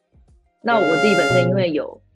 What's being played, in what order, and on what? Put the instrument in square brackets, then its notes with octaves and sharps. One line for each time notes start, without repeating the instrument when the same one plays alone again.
[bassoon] C#3 [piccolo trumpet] F5
[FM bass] B2